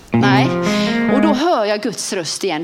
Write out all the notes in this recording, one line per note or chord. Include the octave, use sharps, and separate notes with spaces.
A#2
C3
F3
G#3
A#3
G#3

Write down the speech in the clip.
Nej. Och då hör jag Guds röst igen.